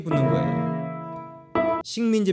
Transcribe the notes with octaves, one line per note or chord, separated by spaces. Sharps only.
C#3 E3 A#3 E4
E4